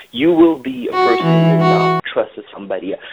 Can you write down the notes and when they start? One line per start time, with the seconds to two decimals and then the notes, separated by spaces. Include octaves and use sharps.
0.93 F#4
1.23 E3
1.60 F#4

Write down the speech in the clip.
You will be a person who will not trust somebody else.